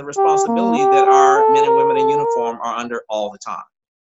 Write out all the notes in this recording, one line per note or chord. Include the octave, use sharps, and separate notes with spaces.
G4
A#3
G4
G4
A4
A#4
A4
A#4